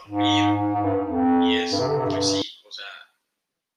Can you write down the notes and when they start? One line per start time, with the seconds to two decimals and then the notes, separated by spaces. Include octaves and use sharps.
0.08 G#2
0.74 G#2
0.85 G2
1.06 F2
1.72 G2
1.80 C3
1.88 D3
1.97 C3
2.05 G2